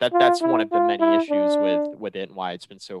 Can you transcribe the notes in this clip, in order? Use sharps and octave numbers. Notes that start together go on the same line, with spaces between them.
F4
E4
F4
E4
D4